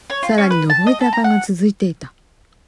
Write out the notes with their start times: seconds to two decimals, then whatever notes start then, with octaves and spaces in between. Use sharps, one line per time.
0.10 C#5
0.23 F4
0.38 C#4
0.50 B4
0.70 A5
0.87 D#5
1.01 A4
1.13 A#5
1.24 F#5